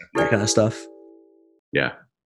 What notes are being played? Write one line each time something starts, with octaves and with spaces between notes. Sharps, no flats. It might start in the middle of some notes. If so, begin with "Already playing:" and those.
E4 G4 A4 B4 D5 G#5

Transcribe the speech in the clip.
that kind of stuff. Yeah.